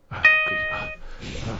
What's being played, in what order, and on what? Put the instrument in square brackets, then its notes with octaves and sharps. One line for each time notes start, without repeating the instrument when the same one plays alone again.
[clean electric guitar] D#5